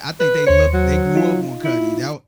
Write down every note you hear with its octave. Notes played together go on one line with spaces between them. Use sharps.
B4
D#2 C5 C#5 C#7
F#3
D#4 F4
E4